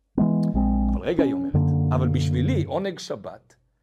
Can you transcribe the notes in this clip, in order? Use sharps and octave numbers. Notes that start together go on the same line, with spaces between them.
E3 G#3 B3
A#1 G#3 C4
C#4
F#2 D3 A#3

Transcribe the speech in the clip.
אבל רגע, היא אומרת, אבל בשבילי עונג שבת